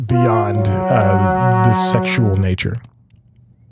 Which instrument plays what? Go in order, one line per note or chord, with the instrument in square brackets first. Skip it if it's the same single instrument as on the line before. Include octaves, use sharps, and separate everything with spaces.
[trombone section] F4
F#3